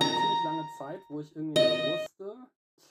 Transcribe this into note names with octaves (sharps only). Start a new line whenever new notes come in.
A#5
D#5